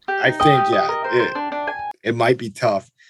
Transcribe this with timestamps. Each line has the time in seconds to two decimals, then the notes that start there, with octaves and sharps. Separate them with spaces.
0.08 G4
0.24 D#4
0.40 D#5 G5
0.57 G4
0.73 D#5
0.89 A#4
1.04 C5
1.19 C5
1.35 D4
1.52 D4
1.67 G#5